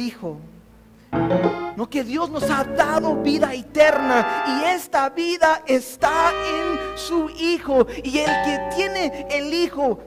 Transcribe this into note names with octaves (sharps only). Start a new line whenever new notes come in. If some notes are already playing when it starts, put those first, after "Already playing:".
D2 B2 E3
A2 F3 F#3
F4 G#4
D2 C#5
A2 G3
E4 G4 G#4 F5 A5
G4 D#5
F#3 G4 A5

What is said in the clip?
Hijo. No que Dios nos ha dado vida eterna y esta vida está en su Hijo. Y el que tiene el Hijo